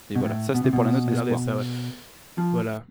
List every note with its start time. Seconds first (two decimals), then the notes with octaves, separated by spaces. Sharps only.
0.15 B2
0.24 A2
0.54 B2
0.64 C3
0.73 B2
2.38 F3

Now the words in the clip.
Et voilà, ça c'était pour la note d'espoir. ouais. Voilà.